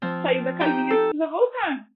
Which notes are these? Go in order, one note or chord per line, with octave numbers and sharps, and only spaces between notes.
F3 C4
D#4 G4 G5
A4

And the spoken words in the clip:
Saiu da casinha, precisa voltar.